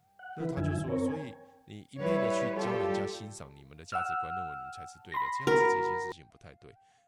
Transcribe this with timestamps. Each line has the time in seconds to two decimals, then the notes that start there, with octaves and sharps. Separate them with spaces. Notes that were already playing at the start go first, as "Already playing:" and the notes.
0.19 F#5
0.40 E3 E4 B4
0.57 F#2 D3 D#3 F3 E5 G#5
0.88 C4 A#4 C#5
1.08 G#5
2.00 G3 E4 B4 C#5
2.57 G3 F4 G4 A4
3.92 F#5 E6 F6
5.12 B5 C6 A#6
5.47 F#4 A#4 B5